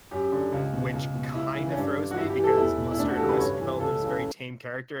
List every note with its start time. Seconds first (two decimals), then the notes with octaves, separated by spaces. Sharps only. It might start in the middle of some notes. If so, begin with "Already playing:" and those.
0.11 F#2 G4
0.32 D3
0.52 C#2
0.73 B2
0.94 C#2
1.14 B2
1.34 C#2 E4
1.55 C#3 E3
1.70 C#4
1.75 G2 D4
1.96 D3
2.11 F#4
2.16 G2 E4
2.30 G4
2.37 E3
2.44 A4
2.57 E2 E4
2.77 B2
2.91 E4
2.98 D2 D4
3.09 F#4
3.15 A4
3.18 C#3 E3 G4
3.29 B4
3.39 G2 C#5
3.60 E3
3.80 C#2 A4
4.01 C#3 E3